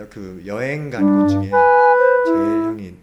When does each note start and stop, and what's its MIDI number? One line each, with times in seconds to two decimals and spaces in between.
0.97 1.21 55
0.97 1.37 62
1.25 1.43 43
1.53 2.58 71
1.53 1.92 80
1.99 2.15 72
2.25 2.69 64